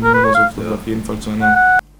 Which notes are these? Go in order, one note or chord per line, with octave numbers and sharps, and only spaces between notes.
A#4
B4
C#5
F5
F#5
F#5